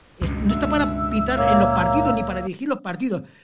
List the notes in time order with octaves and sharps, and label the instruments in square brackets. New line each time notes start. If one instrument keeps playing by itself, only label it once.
[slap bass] C#2 G2 B2
[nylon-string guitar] D3 [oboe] E5
[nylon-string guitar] A#2 C#5 [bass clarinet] A#3